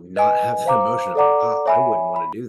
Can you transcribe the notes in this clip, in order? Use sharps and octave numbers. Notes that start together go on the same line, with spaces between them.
B4 D#5 G#5
C5 F5 A#5 D6
A4 D5 F#5 A#5 D6
C#5 E5 G#5 B5
B5